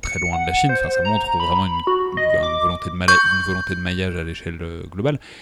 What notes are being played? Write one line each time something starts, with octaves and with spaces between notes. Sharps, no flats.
C#7
F#5
C5
A#5
B5
F#4
D#5
D6
C#6 G6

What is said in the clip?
très loin de la Chine, enfin, ça montre vraiment une une volonté de, maillage à l'échelle euh, globale,